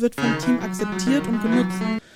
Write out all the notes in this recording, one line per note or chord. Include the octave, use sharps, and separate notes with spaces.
C#3
D#3
E3
F#3
G#3
F#3
D#3
F#3
G#3
E3
F#3
F#3
A3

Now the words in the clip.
wird vom Team akzeptiert und genutzt.